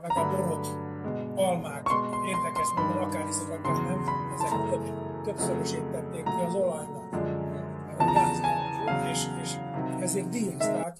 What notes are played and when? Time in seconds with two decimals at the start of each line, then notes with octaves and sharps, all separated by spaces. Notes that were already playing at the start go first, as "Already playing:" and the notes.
0.10 A#5
0.16 G2 D3 F#3 A3 B5
1.04 B2 G#3
1.86 C#6
1.90 B2 G#3 C6
2.13 C6
2.34 C6
2.56 C6
2.77 G2 D#3 G3 B5
3.65 E2 C#3 F#3 C6
4.08 B5
4.40 A5
4.51 F#2 C#3 E3 A3 A#5
5.38 F2 C#3 F#3 A3
6.26 A#2 F#3 A3 A#5
7.13 F#2 D3 F3 G#3
8.00 E2 C#3 F3 A5
8.08 A#5
8.16 A5
8.44 G#5
8.86 E2 C#3 F#3 F5
9.74 C3 D#3 F#3
10.60 C3 D#3 G#3 E5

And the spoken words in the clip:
meg a borok, almák, érdekes módon akár iszok, akár nem, ezek többszörösét tették ki az olajnak, meg a gáznak, és, és ezért díjazták